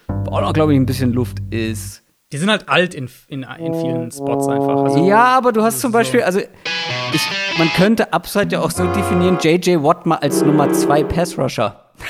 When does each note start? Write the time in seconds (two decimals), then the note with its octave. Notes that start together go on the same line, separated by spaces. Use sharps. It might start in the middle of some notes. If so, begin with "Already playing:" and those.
0.09 G#1 G2
3.58 E3
4.16 C#3
6.66 B4 G#5
6.90 B2
7.12 A4 D#5
7.31 G3
7.52 E4 G#4
8.43 E3 F3 B3
8.77 F#2 B3 C#4 F4 G#4
10.25 D#3 F#3 D4 E4 G4 G#4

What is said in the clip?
auch noch, glaube ich, ein bisschen Luft ist. Die sind halt alt in, in, in vielen Spots einfach. Also, ja, aber du hast zum Beispiel, also ich, man könnte Upside ja auch so definieren, JJ Watt mal als Nummer 2 Pass-Rusher.